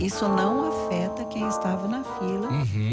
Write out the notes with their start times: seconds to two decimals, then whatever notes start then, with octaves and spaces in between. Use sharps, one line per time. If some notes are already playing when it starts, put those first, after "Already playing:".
0.11 A2 D4
0.25 C4 C#4
0.65 D#4
1.41 D4 F4 G4 D#5
2.05 A#3 B3
2.44 E4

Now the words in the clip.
Isso não afeta quem estava na fila Uhum.